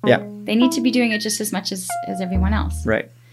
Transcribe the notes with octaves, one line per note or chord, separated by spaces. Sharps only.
G#3
E4
A#6
F5
D#2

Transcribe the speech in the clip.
Yeah, they need to be doing it just as much as as everyone else. Right.